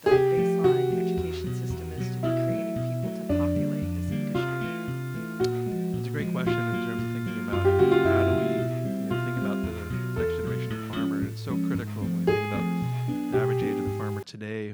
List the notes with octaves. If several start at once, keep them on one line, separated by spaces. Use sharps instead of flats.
G#4
C3 G4
F3 A3
C3 F#4
F3 A3
E2
B2 F#3
E2
B2 F#3
B2 E4
F#3 A3
B2
F#3 A3
F2 D4
D3 G3 A#3
F2
D3 G3 A#3
C3 F4
E3 A3
C3
E3 A3
A#2 F#4
G#3
F3
A#2
F3 G#3
A#2 F4
F#3 A#3
A#2
F#3 A#3
F#2 F4
G4
C#3 F#3 A#3 F#4
F4
F#2 E4
C#3 F#3 A#3
B2
G3 C4
B2 F4
G3 C4
E2
B2 F#3
E2 A4
B2 F#3
A2
F3 G#3 C#4
A2
F3 G#3 C#4
G#2
F3 A3 C4
G#2 G#4
F3 A3 C4
B2
F#3 B3 D4
B2 G4
F#3 B3 D4
G#2